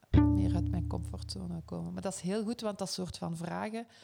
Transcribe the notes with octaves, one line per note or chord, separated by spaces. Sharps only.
D#2 A2 G3 D4